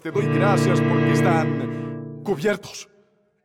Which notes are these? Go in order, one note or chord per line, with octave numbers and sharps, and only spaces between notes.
A#2 D3 E4